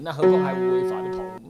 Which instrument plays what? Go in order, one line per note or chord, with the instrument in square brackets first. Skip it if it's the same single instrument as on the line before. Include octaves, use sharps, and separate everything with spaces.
[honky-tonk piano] F#3